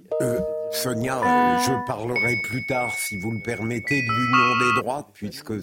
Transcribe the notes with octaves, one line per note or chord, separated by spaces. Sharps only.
A#4 D#5
B3 B5 A6
C#7
B6 D#7
E6
C#6 D#6 F6 E7